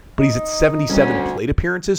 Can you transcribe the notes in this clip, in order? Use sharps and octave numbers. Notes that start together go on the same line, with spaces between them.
D#4
D2 G3 C#4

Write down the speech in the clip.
but he's at 77 plate appearances.